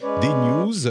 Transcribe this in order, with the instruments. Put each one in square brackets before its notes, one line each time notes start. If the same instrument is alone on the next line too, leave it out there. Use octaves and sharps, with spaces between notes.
[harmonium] G#3 C#4 B4 C#5 D5